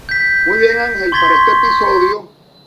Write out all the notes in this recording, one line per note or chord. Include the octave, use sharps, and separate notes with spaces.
G6 B6
C6 C#6 G#6 A6 B6 G7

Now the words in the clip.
Muy bien, Ángel. Para este episodio